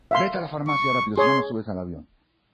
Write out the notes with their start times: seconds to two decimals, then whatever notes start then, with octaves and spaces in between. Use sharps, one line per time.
0.11 E5 F5 C6
0.68 C#6
1.18 G#4 C#5 C6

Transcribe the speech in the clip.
Vete a la farmacia rápido, si no, no subes al avión.